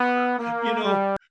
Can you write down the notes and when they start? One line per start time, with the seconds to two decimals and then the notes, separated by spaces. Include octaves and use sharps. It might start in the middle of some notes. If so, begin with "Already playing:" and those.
Already playing: B3
0.38 A#3
0.83 G3